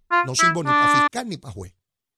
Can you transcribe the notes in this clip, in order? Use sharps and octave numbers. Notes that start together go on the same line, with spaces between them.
F4
E4
D4